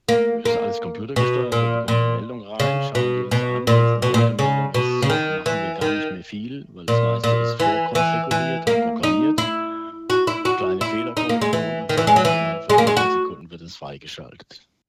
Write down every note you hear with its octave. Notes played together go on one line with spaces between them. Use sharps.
A#3
A#3
B2
A#2
A#2
C#3
B2
B2
A#2
B2
A#2
C#3
B2
C#3
D#3
E3
D#3
A#2
A#2
E3
E3
E3
A#3
D#4
E4
F#4
E4
F#4
E4
D#4
A#3
G#3
E3
D#3
E3
G#3
F#3
E3
G#3
A#3
G#3
F#4